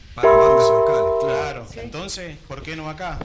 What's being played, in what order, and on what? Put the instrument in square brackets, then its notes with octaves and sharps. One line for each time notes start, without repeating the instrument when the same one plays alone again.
[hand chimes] G4 A#4 E5 B5 C6